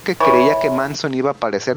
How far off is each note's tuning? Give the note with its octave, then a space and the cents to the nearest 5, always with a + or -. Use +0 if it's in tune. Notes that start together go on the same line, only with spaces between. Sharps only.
E3 -15 C#5 +0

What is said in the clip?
que creía que Manson iba a aparecer.